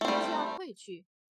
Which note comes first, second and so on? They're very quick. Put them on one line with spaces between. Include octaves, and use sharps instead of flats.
A3 C4 G3